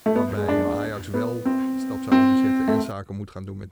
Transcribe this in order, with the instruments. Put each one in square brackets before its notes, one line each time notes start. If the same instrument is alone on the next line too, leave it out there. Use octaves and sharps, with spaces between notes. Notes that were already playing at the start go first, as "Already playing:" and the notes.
[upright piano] A3
B3
G#3
D4
B3
C4
C4
A3